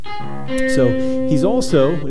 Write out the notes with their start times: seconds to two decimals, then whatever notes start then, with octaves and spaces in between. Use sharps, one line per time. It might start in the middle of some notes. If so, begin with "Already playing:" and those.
0.06 G#4
0.20 C#2
0.48 C4
1.70 D3